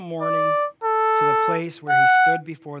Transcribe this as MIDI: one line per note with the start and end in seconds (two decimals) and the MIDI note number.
0.21 0.66 74
0.84 1.57 69
1.90 2.36 78